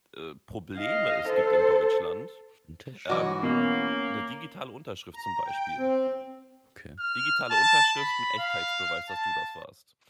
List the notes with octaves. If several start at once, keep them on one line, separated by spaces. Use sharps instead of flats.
D#5 F5
A4 C5
E3 F#3 F#4 D#5 D6
B2 A#3 C#4
A#5
G5
C4
F6
A5
B5
F5
A5